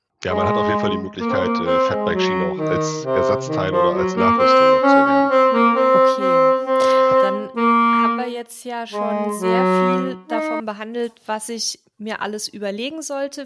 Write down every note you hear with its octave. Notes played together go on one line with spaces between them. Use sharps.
G#3
A#3
C4
A#3
C4
G#3
F#3
D#3
C3
D#3
F3
F#3
A#3
C4
C#4
C#4
C4
A#3
C4
C4
C4
A#3
G#3
F#3
D#4